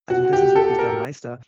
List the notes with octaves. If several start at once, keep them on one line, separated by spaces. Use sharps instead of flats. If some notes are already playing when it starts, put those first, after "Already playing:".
F#4
G4
A4
A#4